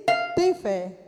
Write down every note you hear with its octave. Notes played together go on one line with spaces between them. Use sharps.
F5